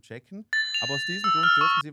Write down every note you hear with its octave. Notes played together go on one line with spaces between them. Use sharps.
A6
F7
E6
F6
C#6